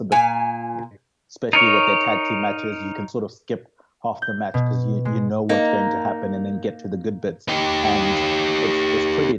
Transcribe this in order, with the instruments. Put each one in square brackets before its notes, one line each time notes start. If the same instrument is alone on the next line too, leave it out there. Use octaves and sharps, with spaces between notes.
[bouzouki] A#2 G#5
[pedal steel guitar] D#4 A#4 C#5
[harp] G6
B2
G#3
[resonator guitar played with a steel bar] A#3 D#4
[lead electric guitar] D#4 G4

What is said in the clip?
a bit especially with their tag team matches, you can sort of skip half the match because you, you know what's going to happen and then get to the good bits. And it's, it's pretty